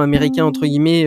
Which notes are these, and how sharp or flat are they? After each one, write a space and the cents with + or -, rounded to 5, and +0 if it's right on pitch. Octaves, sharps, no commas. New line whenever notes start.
C4 +5